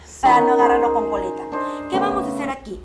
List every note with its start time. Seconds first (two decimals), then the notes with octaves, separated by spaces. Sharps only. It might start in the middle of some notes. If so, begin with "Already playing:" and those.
0.23 C#4 D#4 A#4
0.59 G#4 C5
1.52 D4 C5 D#5
1.93 C#3 A3 B3